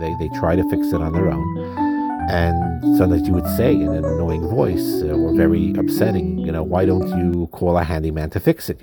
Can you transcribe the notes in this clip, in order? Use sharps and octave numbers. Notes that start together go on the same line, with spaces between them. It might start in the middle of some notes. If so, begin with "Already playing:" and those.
Already playing: A5
B2
C#4
D4
D4
B3 C#6
E3 B5
F#2
B3
D4 A5
B3
F#5
E2 G5
B2
B2 F#5
D4
D4
E2
D5
G3 E5
D4
B2 C#5
C#5
B2 B4
B2 A4
G4
B2
F#4
C#4 E4
E4
B2 F#4
B2 E4
E4
G3
G2
D3
F#3 F#4
G4
F#4
F#3
B3
G2
D3 E4
F#4
F#3 D5
F#5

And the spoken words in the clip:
They they try to fix it on their own, and sometimes you would say in an annoying voice uh, or very upsetting, you know, why don't you call a handyman to fix it?